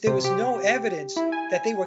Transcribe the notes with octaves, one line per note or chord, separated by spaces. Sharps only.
C3
G4
E4
G#5